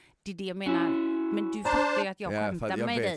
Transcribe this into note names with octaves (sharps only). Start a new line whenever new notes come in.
C#4 E4 F#4
D4 C5 A5 A#5